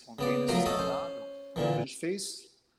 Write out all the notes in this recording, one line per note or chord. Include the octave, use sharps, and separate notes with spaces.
C#3 B3 D5
F3 F#3 A3 A#3 F#5 A#5
A4 C#5 D#5 F#5 A5
C#4 C5
A#2 D3 E3